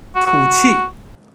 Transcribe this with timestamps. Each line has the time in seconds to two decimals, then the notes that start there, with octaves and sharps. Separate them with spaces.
0.15 F#4
0.26 F#4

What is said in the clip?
吐气。